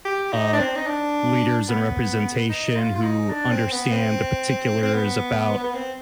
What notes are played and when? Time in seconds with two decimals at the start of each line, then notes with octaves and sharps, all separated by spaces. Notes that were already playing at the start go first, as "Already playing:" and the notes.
0.05 G4
0.32 D#4
0.53 D4
0.59 C4
0.76 D#4
0.87 D4
1.69 B3
2.50 D#4
2.76 F4
2.95 F4
3.03 D#4
3.30 D4
3.51 C4
3.71 B3
3.92 C4
4.83 C4
4.94 B3
5.63 B3
5.74 C4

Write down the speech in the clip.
uh, leaders and representation who understand the particulars about